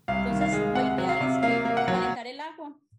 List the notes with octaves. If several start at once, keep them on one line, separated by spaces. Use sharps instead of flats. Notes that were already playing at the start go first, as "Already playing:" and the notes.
C2 F5
D#3
F5
G#3
C3 F#5
F#3
F5
C3
A#3 F5
A#3
F#5
F#3